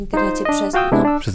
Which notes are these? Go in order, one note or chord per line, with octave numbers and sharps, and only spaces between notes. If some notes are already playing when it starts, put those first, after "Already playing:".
D#4 F4 C5
D4 D#5
F4 F#4 F5 G5 D#6 E6
C3 G#3 B3 D4 E4
D4 E6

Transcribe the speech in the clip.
internecie przez, no... Przez